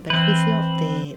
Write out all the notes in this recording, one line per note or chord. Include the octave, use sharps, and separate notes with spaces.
E3 C4 B4